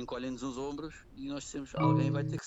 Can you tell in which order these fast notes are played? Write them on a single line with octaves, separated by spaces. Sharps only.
D#3 D#4 B2